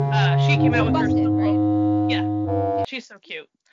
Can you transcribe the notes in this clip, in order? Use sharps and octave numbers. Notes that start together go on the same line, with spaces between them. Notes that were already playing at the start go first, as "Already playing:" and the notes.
Already playing: C#3
G#2
G2
F2
G#2
G2